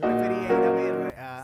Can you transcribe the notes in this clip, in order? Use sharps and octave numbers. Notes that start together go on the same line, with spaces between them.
A#2 D#4 F#4
F#3 A#3 C#4 F#4 A#4